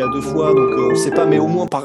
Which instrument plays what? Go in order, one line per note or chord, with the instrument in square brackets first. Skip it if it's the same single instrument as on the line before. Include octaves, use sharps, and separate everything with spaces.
[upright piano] D2 [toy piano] A4
[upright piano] C#3 G3
[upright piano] E3 [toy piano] G4
[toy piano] A4
[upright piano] A3 E4 [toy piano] A4
[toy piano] G4
[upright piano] E3 [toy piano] E4
[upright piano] A3 E4 G4 A#4 [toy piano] D4
[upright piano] A2